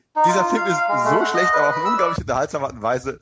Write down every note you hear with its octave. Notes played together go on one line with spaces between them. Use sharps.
D#4
F4
F5
F5
G#3
A3
F#5
D#5
B4
B5
E6
D5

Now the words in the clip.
dieser Film ist so schlecht, aber auf eine unglaublich unterhaltsame Art und Weise.